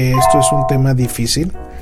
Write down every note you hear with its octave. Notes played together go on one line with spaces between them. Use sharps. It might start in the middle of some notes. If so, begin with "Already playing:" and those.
E5 F#5 A#5 C6